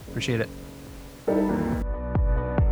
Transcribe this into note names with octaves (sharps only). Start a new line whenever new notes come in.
F#1
G3 D#4 E4 A4
F2 E3 A#3